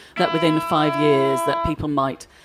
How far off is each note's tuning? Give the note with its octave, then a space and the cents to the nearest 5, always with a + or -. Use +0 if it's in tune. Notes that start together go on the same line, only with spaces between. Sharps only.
E4 +25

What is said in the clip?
that within five years that people might.